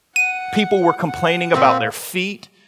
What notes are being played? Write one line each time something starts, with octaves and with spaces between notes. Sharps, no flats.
F#5 D#7
F#5
A#2 A#3 C4 B4